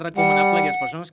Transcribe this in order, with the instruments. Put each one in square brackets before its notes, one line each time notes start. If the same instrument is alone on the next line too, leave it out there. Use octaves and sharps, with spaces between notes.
[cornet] G3 [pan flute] F#5